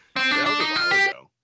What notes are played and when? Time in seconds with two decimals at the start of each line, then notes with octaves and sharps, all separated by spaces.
0.16 C4
0.31 D4
0.46 D4
0.60 D#4
0.76 F4
0.91 G4